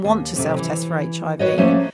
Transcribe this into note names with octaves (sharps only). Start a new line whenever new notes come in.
D#2
F2 C3
E3
F#4 B4 C#5 D#5
F3 A3 A#3 C#4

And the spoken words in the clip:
want to self test for HIV? Mm.